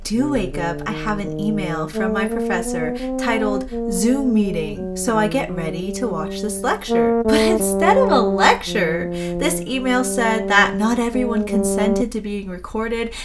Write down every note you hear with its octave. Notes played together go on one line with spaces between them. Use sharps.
C3
D3
D#3
D#3
A3
A#3
B3
C4
A#3
A3
G#3
F#3
E3
F#3
G3
A#3
A3
G3
F3
G3
G#3
G3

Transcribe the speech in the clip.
do wake up, I have an email from my professor titled Zoom meeting. So I get ready to watch this lecture. But instead of a lecture, this email said that not everyone consented to being recorded